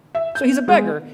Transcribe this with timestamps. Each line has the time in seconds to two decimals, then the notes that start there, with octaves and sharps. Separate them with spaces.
0.15 E5
0.35 G6
0.68 G#3